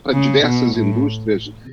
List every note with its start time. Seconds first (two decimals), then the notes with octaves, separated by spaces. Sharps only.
0.13 C#3
0.44 B2
0.75 A2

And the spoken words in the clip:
para diversas indústrias,